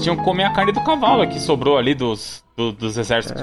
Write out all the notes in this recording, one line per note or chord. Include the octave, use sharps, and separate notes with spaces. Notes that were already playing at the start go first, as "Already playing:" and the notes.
Already playing: D#2 D#3 G#3 B3
G#5
A5
C#6
G#5
G#5
F2 C#3 E3 A3 F5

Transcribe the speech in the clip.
tinham que comer a carne do cavalo que sobrou ali dos, do, dos exércitos é.